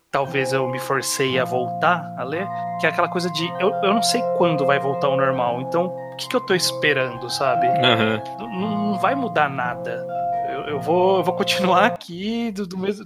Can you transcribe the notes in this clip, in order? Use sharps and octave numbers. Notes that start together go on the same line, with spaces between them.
C3 E3 G5
G#5
C6
C#6
C6
C6
A#2 F3 C#6
A#2 F3 C6
A#5
C6
C6
C6
C3 F3 A#5
G5
F5
A#4
C5
E5
C3 F3 C5
C5
A#4
C5
C#5
E5
G5
C3 E3 G#5
A#5
C6
C3 E3 C6
C#6
C6
G5
G#5
G5
F5
C3 E3 E5
C#5
E5
E5
G#5
G#5
G#5
A#5
A#2 F3 C6
C#6
C6
C3 E3
F5
E5
A#4
C#5
A#2 F3 A#4
C5
C5
C#5
C5
C5
A#2 F3 C#5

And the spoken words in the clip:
talvez eu me forcei a voltar a ler, que é aquela coisa de eu, eu não sei quando vai voltar ao normal, então o que, que eu tô esperando, sabe? Uhum. Não, não vai mudar nada. Eu, eu, vou, eu vou continuar aqui do, do, mesmo.